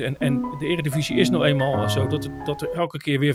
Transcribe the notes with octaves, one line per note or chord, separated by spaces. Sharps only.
B3
B5
E5
B2
C5
A6
G#2
C#2
G#5
B4